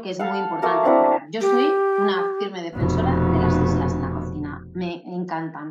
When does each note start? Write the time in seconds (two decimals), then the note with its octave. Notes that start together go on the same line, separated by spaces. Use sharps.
0.19 A4 F5 F#5
0.62 A3 A#3 F#4 A#4
0.85 C4 D4 E4 F#5
1.41 G4
2.75 F1 B2